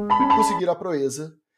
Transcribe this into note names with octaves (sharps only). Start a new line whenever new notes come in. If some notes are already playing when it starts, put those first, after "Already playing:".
Already playing: G#3
A5 B5
C#4
A5 B5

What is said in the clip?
conseguiram a proeza